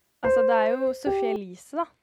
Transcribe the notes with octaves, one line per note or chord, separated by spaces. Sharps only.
C5
G4